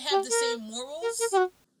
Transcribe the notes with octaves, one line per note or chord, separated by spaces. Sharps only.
G4
A#4
A#4
A#4
G4
F#4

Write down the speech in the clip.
have the same morals